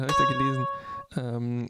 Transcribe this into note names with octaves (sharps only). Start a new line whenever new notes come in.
C#5